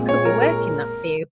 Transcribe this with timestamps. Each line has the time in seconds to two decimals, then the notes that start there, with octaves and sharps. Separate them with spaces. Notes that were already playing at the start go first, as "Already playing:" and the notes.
Already playing: A#2 G#3 C4
0.09 C#5
0.25 A#4
0.42 A#4